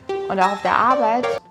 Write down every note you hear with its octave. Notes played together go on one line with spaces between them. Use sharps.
G4
G#5 A5 E6 A#6
G5 C#6
D5
A#4 C#5 D5 F5 G5